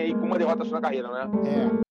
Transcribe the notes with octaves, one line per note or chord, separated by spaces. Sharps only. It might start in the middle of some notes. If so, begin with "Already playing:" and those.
Already playing: A3 B3
G#3 A#3
G#3
G3 A3
A#3
A3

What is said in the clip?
aí com uma derrota só na carreira, né? É,